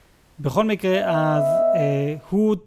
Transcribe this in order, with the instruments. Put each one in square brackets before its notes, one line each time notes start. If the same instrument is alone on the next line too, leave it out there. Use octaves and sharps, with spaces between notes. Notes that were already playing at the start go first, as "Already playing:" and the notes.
[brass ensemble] B3 D#5 E5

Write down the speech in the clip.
בכל מקרה, אז uh, הוא